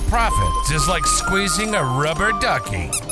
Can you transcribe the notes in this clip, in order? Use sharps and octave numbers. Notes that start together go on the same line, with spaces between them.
C6
D#6
D#6
F6
D#6
C6
D6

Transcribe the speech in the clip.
profits is like squeezing a rubber ducky.